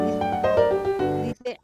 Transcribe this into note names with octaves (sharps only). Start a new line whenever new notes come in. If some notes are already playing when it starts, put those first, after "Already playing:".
Already playing: G2 F#3 A3 D4 D5 F#5
G5
F#5
C5 D#5
A#4 D5
G4
G4
G1 G2 D3 F#4